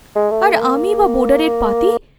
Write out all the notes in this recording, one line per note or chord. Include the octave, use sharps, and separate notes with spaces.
G#3
A3
A#3
A3
A#3